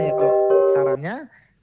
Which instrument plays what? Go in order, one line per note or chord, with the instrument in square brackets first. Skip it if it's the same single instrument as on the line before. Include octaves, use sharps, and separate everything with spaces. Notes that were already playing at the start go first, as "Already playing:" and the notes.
Already playing: [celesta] G4 B4 D#5 G5
G4 B4 D#5 G5
G4 A#4 C#5
G4